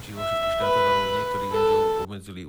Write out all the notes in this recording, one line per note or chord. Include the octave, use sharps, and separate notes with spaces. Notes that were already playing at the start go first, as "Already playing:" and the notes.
E5
B4
A4